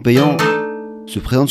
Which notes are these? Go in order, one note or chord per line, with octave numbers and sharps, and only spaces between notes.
E3 D5 D#5
A3 D4 D#4 A5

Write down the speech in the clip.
payant se présente